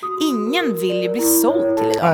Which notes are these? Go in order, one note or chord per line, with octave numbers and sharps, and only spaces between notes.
F#4 D#6
F#4
F#4
A#4
A#4
F#4
D5
A#4
E4
E4
C#5
E4
A4 A5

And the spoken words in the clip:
Ingen vill ju bli såld till idag.